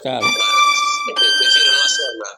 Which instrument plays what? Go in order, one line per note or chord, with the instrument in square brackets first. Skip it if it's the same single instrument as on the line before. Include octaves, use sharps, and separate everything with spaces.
[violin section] D6
G6